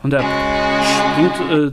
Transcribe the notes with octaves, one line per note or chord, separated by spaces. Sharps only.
C#3 G#3 F#4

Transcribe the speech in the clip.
und er springt äh,